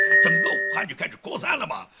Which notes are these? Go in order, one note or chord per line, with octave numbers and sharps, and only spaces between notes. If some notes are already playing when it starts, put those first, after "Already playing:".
Already playing: G4 D5 A6 A#6
A#6